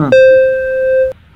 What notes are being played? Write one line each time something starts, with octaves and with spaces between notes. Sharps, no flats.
C5